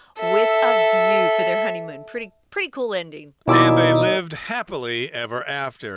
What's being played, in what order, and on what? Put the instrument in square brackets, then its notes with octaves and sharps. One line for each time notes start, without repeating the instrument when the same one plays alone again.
[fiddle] A4 E5
[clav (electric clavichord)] D#2 D5 [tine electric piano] B2 D6 E6 [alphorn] D#4 [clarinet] E4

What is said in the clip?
with a view for their honeymoon. Pretty pretty cool ending. And they lived happily ever after.